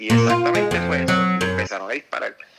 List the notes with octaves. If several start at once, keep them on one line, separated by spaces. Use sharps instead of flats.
A#2
F4
G#3
F2
F#3
F#2